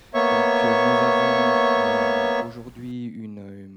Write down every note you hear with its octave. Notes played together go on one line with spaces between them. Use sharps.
A#3 B3 C#5 E5 C#6